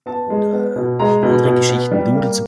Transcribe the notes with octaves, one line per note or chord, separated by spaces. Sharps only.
B3 A5
G#3
B3
B2
G#3 A#5
B2
B2
B3
G3
A#3